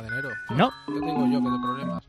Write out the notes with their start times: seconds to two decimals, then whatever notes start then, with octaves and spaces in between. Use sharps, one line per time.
0.09 F#6
0.30 A6
0.49 A#5
0.66 D6
0.88 D4
1.02 F#5
1.16 B3
1.46 C#6
1.63 C#6
1.82 F3